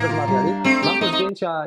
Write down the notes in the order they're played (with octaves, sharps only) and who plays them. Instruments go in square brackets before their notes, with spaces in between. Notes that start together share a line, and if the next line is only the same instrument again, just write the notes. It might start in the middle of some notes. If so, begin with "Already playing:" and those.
Already playing: [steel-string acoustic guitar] A2 [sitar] A#3
[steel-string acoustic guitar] F4
G3
D4
[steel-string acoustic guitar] A3 [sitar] C4
[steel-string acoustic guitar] A3 [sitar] G4
[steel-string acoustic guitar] C4 [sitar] D#4
[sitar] D#4